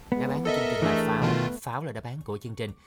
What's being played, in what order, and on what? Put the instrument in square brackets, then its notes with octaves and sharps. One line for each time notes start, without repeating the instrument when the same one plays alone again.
[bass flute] G#3 [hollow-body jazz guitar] B3
[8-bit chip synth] A4 D#5 E5 [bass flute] A#4
[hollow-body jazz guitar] E3 D4 G#4 [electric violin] A3
[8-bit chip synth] B2 D#3 F4 [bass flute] B3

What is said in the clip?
Đáp án của chương trình là pháo, pháo là đáp án của chương trình.